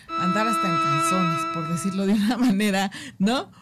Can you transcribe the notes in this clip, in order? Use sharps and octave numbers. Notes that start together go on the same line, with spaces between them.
E4 E6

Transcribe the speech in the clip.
andar hasta en calzones, por decirlo de una manera, ¿no?